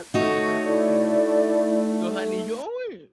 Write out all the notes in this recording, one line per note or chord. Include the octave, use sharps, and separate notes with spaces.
A3 D#4 F#4 C#5
E4 D5